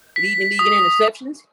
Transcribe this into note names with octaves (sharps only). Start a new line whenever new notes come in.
B6
D#6